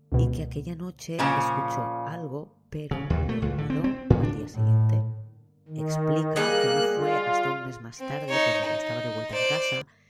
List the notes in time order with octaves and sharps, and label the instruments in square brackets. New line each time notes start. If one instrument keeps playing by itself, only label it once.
[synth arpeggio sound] C#2 B2
[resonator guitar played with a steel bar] A#2 C#3 F3
[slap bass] C#3
D#2
A3
C#2
D3
C4
C4
A2
D4
[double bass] A2
[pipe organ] D#3
[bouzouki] G3 G#4 D#5 [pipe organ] A#3 F#6
[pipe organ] F4
[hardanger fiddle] C4
D#4 C#5
D#4
C5 D5